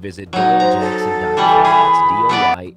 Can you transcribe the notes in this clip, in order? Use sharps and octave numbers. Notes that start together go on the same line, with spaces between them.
F#3 D#4
C5 A#5
A4
E3 G3 A3
G#4 B5
A3 B3 D5